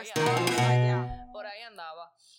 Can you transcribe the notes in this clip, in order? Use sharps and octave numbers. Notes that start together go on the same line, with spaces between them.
D#3
B2
F3
B2
B2